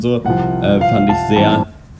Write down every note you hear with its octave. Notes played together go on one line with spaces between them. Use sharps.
C2 C3 F3 F#5
F5
A5
G#2 E3 G3 C4 A5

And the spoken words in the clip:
so, äh, fand ich sehr